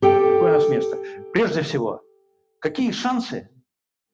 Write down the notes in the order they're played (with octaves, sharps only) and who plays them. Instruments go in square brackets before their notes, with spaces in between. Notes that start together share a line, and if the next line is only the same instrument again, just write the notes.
[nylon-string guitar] G4 A4 G5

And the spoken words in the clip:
Какое у нас место? Прежде всего, какие шансы